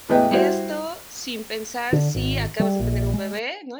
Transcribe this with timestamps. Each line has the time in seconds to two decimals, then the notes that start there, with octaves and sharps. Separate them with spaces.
0.09 A1 E2 G#3 B4 D#5 G5
0.31 G3 E4 F#4 C5
1.92 D3
2.15 G#1
2.60 G3
2.79 A#1
3.14 G#3